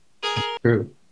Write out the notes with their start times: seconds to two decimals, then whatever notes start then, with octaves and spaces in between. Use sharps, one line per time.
0.23 G#4 A#4